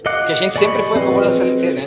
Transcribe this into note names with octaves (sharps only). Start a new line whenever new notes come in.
D#5 F5 F#5 D6 F#6
D5 D#5 G#5 B5 C#6
C4 B4 D#5